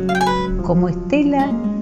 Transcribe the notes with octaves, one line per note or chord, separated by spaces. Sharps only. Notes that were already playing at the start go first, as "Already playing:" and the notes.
F5
G5
G#5
B4